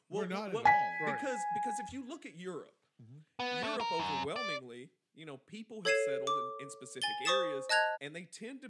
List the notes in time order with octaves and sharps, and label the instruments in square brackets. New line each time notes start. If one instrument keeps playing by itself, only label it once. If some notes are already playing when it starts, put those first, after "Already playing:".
[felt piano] G#5 B6
[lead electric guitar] B3
A3
A#4
F#2
D5
[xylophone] A4 C#5 G#6 C7 D#7 E7
D6
G#5 A6 G7
C5 C#6 D#6 A6 E7
D#5 A5 F#6 G#6 F7